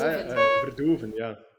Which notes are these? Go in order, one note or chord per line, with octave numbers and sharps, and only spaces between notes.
C#5